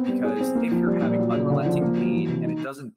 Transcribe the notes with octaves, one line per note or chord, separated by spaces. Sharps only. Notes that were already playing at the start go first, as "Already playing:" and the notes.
Already playing: B3 C4
G3
G#4
C4
A#3
F3
G3
A#2
F#3
C#3
D3
F3
A#3
F#3
E3
C3
D#4